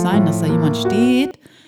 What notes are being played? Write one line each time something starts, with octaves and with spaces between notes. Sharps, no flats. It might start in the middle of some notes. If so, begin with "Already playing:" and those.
Already playing: F3 A3
A2
A#3
F#4